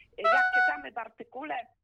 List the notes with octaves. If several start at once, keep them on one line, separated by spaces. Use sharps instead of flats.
E5
F#5
F#5